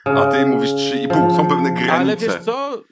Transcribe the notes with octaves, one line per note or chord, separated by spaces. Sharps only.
C#3
F3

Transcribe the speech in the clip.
A ty mówisz 3,5. Są pewne granice. Ale wiesz co?